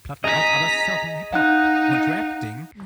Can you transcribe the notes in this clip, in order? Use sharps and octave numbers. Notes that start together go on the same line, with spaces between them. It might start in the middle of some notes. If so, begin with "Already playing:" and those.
G#4 D#5 A#5 B6
D#4 F5 F#5 F#6